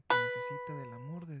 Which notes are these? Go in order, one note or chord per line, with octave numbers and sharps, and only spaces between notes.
B4